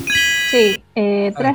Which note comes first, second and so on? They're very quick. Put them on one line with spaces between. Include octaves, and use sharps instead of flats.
D#7 G#6 F#7 B6 G7